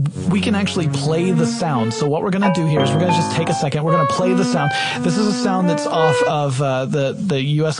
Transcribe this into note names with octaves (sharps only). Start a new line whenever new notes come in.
F#2
C#3
A#3
A4
C#5 G#5 B5
G#1 G7
A5
G5
C#5
B3
G5
B3
D4
B4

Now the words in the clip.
we can actually play the sound. So what we're going to do here is we're going to just take a second. We're going to play the sound. This is a sound that's off of uh, the the U.S.